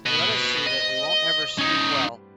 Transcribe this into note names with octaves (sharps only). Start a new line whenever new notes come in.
B4 D#5
D#5
C#4 D#4